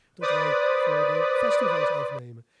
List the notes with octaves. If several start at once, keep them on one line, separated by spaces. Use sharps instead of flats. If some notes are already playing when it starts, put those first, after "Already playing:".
B4 C5 D5 D#6